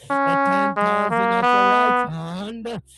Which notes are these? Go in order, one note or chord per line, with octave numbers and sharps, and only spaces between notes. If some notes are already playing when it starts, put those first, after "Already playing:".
C#4
G#3
A#3
B3